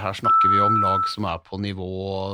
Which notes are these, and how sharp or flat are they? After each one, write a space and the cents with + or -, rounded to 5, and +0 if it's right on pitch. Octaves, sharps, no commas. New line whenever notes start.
E6 +0